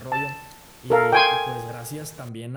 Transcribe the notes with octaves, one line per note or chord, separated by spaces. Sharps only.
A5
A4 A#4 F5
G5 G#5 C6